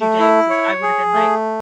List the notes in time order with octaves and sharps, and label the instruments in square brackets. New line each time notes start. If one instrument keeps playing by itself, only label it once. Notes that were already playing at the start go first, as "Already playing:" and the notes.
Already playing: [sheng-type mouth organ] A3
E4
C#5
G#4
A3